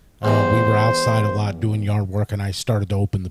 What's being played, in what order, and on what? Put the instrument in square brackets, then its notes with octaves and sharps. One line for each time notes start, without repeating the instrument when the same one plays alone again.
[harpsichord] E2 G2 [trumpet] C5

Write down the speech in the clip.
uh, we were outside a lot doing yard work, and I started to open the